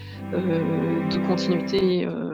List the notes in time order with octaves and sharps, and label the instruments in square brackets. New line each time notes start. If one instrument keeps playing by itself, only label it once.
[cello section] E3 G3 C4